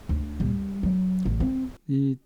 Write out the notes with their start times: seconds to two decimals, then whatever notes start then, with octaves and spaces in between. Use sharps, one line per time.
0.09 D2
0.40 G3
0.83 F#3
1.25 A1
1.40 C4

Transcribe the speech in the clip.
음. 이,